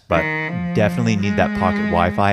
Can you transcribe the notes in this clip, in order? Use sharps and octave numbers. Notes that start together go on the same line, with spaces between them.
D#3
F3
G#3